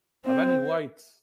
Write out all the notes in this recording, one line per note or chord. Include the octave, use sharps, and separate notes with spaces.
C4 C5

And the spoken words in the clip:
a Danny White,